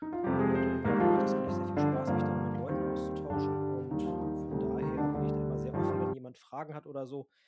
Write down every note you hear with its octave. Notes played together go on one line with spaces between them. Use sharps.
D#4
F4
F2 C3 G3 G4
G#3 G#4
C4 C5
G#2 D#3 G3 A#3 A#4
F3 F4
C4
G2 F3
D3 D4
C4
G2 D3 F3 A#3
D#2 D#3 G3 C4
G2 D3 G3 D4
D#2 D#3 G3 D#4
F3 F4
D#3 D#4
D2 C3 D#3 G3
D#3 D#4
D3 D4
D2 D3 G3
G2 D#3 F3 G3 F4
F3 F4